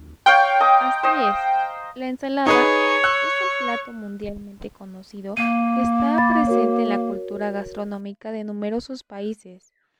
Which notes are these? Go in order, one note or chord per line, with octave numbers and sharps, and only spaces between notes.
C#5 F5 G5 C6
D#5 A#5 D6
C5 D#5
D#4 G#4 B4 C#5
E6 F#6
A#3 D#7
B5 D6 A6
F#4 A#4 C#5